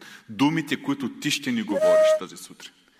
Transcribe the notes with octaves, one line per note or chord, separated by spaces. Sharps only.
D#4
C#5
D#5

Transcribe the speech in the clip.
думите, които Ти ще ни говориш тази сутрин.